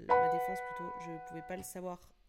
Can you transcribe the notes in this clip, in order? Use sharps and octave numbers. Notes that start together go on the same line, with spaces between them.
B4 F#5 B5